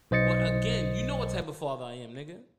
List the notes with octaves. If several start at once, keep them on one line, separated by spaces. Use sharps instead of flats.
B1 C5 D#5 A6 C#7